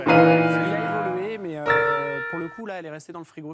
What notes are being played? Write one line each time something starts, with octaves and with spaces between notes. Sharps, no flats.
A#2 E3 D#4 B4 F5 D#7
A#4 E6 A6